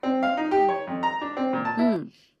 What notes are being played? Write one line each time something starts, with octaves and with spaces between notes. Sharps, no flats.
C4
F5
D#4
G4
C#5
F2
A#5
D4
C4
A#2
A5
E4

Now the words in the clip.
嗯嗯，